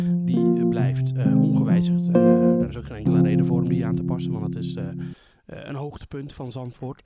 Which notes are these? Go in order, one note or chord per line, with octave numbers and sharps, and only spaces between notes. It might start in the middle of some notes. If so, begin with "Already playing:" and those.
Already playing: F3
A#3 F4
C3
D#3 G#3 C4
F3
A#3 F4 C5
C#2
C#3 F3 C4 F4